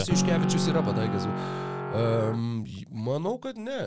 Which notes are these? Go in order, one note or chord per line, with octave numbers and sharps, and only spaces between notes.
C#3 F#3